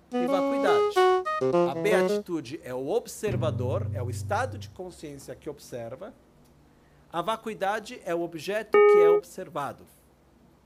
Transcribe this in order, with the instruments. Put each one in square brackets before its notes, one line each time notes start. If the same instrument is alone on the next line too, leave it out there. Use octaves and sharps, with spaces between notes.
[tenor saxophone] B3
C#4
G#4
F#4
D#5
C3
F3
E3
F#3
G#3
[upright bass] G2 B2
[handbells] G#4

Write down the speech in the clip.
e vacuidade. A beatitude é o observador, é o estado de consciência que observa, a vacuidade é o objeto que é observado.